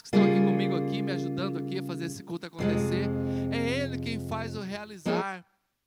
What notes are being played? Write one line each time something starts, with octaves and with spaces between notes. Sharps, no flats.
C#3 G3 A#3 F4 G#4
F2 C3 F3 G#3
F3 A#3 D#4 G#4 C#5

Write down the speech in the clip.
que estão aqui comigo aqui, me ajudando aqui a fazer esse culto acontecer, é Ele quem faz o realizar.